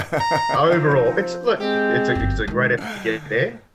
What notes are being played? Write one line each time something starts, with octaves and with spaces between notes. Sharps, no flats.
A#5
C3 F3 D#4
G#3 C4 G4
G1 F#2
D#3 F#3 G#3